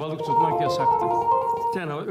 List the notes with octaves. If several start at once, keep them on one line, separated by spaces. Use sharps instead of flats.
A#4
A#4
A4
F4
C5
A#4
A4
F4
A#4
A#4
C5
A#4
A#4